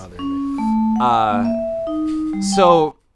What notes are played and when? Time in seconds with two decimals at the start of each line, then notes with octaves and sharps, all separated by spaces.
0.19 C#4
0.58 A3
0.96 F#5
1.30 A#3
1.45 E5
1.87 D#4
2.33 G3
2.52 G5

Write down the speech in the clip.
bothering me. uh so